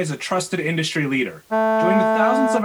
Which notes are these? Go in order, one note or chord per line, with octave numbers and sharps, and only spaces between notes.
A3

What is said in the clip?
is a trusted industry leader. Join the thousands of